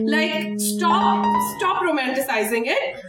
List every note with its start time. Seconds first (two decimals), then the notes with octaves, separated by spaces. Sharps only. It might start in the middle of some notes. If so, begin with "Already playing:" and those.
Already playing: A3
0.34 G#3
0.90 A5
1.01 A#5
1.24 A#5
1.34 B5